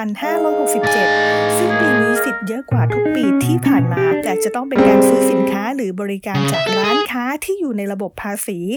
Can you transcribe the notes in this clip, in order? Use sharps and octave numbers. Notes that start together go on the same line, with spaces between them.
G#3 D#4 F5
A2 D5 G#5
G#3 A#3 G#4
A#4
A#2
G#4
D#4
C#4
B2
C#4
B2
G4
D4
A4
G3 G#3 C4
C#3
E5
A4
G#4